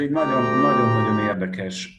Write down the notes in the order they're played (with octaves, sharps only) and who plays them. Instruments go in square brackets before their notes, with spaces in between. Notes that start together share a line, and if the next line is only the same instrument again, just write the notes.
[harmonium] D2 G4 G5 A#5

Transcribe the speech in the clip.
egy nagyon-nagyon érdekes,